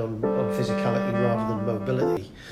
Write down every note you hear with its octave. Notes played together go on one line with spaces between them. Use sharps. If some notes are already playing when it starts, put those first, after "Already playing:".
G3 A4 C5
G3
G3
A3
G3
G3
E3 F4 A4